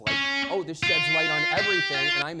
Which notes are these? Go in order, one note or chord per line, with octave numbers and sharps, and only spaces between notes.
C#4
F4
G4
F4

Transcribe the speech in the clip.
like, oh, this sheds light on everything, and I'm